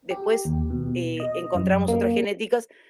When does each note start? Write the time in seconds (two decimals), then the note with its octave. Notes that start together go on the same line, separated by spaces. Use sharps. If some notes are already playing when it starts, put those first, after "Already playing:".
0.11 G4
0.45 D#2
0.70 B2
1.20 D#5
1.55 F#2
1.88 A#3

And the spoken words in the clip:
Después eh, encontramos otras genéticas